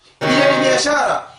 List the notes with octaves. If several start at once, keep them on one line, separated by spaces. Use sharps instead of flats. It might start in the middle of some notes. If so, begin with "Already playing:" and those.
C3 D#3 F#3